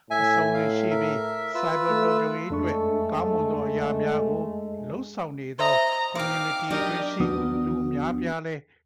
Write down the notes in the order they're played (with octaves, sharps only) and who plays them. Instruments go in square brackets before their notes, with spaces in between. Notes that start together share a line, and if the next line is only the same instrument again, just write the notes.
[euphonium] A2 [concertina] E5 G#5
[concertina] F5
A#4 E5
F4 B4 E6
[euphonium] A3
[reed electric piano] F2 D4 C#6 [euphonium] G#3 [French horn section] A3 [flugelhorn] A4
[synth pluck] C5 E5 [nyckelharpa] D#5 [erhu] A#5
[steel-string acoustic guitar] D#4 G5 [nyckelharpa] F5 [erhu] D6
[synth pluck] F#3 [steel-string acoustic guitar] D4 [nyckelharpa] G4 A#4 [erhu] D#5
[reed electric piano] D#2 F3 B3 D4 F#4 D#6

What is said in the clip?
အစုံလင်ရှိပြီး cyber လုံခြုံရေးအတွက် ကောင်းမွန်သောအရာများကိုလှုပ်ဆောင်နေသော community အတွင်းရှိ လူအများပြားလည်း